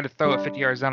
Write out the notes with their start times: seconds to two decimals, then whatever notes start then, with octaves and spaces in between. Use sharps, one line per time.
0.25 G3 D4